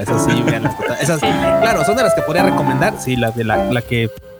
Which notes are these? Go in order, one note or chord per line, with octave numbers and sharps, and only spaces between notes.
D3 F3 C#4 E4 A#5
A#5
A5
F2 C#3 G3 G5
E5
F5
F5
E5
D5
C#3 G3 D4 F4 G5
A5
A5
G5
G3 D4 F4 G5